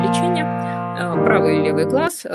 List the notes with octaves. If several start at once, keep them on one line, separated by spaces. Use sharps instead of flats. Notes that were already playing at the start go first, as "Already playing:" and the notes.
Already playing: A#2 F3 A#3 F4
G2 D#3 A#3 D#4 G4